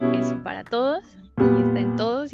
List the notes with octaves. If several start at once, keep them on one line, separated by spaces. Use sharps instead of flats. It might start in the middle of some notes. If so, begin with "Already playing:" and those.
Already playing: B2 G3 C#4 E4
A#2 G3 B3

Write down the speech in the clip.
es para todos y está en todos